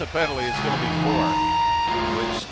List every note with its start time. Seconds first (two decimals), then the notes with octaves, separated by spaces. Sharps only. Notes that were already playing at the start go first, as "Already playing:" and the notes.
0.21 G#5
0.54 C#2
0.70 E3 D#4
1.07 A5 A#5
1.88 A2 F4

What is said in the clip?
a penalty, it's going to be four, which